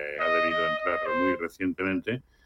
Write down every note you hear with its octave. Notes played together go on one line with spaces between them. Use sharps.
D#5
D#5
D#5
C5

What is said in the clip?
ha debido entrar muy recientemente,